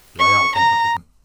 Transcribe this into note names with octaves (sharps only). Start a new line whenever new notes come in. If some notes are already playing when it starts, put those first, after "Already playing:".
C#6
A#5